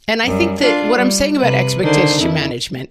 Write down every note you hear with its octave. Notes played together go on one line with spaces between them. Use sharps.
F#2 G3
D4 F4
G3
C3 B4
D3 D#3 C5
F2 E4